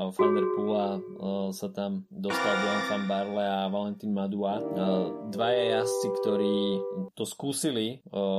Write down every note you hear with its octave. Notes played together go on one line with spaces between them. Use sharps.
F#4 G#4 C#5
E3 C4 F#4 A#4 F5 D6 A6 A#6
D#3 A#3 D4 E4 G4 D5
G4 B4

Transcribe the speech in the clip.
Van der e, sa tam dostal Dylan van Barle a Valentín Madua. Dvaja jazdci, ktorí to skúsili